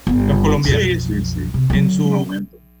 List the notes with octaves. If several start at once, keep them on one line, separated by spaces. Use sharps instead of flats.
G1 B3
B1 F2
C3
D3 F#3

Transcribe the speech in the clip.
los colombianos en su